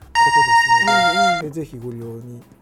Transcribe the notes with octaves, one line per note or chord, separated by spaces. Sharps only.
A#5
F5